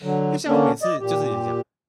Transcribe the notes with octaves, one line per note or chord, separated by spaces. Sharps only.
D3 F#3
D3 A#3 C#4 D4
D5 D#5
A#2 G4